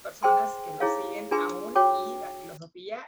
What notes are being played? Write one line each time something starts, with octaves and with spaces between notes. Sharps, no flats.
G#4 C5 G5 G#5 C6
D#4 E4 G#4 C#5 F5
D4 F4 G#4 B4 G#5 C6
F#4 C#5 G5 D6